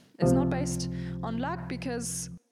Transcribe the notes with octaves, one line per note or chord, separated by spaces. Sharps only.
C#2 C3 F3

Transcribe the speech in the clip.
is not based on luck because